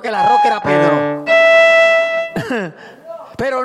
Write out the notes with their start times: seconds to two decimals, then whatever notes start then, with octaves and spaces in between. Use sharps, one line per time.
0.16 G#5
0.65 D3
1.28 E5